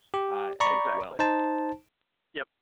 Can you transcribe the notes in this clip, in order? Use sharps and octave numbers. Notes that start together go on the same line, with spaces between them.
G4
D5 A#5 B5 C#6
D#4 C5 A5